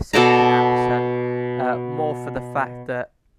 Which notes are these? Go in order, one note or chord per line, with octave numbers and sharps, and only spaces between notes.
B2 A4 D5 A#5